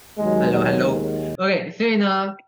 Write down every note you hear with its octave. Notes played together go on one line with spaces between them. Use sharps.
D#2 D#3 F#3 G#3
F#3
G#3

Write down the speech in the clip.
Hello，Hello，OK，所以呢。